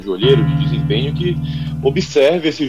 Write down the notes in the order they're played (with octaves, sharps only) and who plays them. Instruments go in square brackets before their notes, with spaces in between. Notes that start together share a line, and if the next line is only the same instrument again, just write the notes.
[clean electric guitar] D#2 C#3